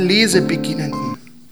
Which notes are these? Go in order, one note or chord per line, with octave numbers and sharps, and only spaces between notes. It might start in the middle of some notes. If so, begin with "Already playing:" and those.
Already playing: D3 F3 D4
D3 A3 C4
C6